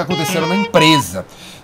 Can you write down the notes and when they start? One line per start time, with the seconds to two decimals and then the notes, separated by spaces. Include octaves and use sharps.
0.11 G#4
0.29 F#3
0.41 A#4
0.76 B5